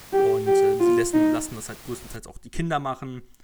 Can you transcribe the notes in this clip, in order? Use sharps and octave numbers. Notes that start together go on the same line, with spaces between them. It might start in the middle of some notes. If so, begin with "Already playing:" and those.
G4
G4
F4
D#4